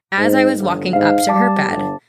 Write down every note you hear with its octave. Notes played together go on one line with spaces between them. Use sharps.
G#2
G1
G#2 F5
G3 A5 D6
G1